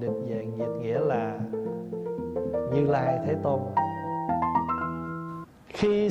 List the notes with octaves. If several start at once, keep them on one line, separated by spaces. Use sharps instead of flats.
A2 A4 C5
A2
E3 A#4 D5
E3
A4 C5
A2 A#4
A2
A4
F3 A#4
F3 A4
A#4
E2 A#4
A4 C5
E2
A#4 D5
E3 A#4 D5
D5 F5
E3
E5 G5
G2
G2
E3 G5 A#5
E3
E2 F5 A5
A5 C6
E2 A#5 D6
C6 E6
F6
E3 C6 E6
E3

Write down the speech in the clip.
địch dạng dịch nghĩa là Như Lai Thế Tôn. Khi